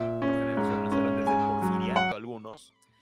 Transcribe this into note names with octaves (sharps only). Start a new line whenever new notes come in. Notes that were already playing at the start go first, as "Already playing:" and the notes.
Already playing: A#2 E5
C#4
G#2
C#4
G#2 G#5
F#3
F#5